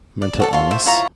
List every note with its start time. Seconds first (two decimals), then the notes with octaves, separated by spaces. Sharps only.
0.22 D5
0.40 F#4 A4 A5
0.53 F4 C#5 C6
0.71 C5 E5
0.86 E4 F4 C#5 A#5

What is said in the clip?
mental illness,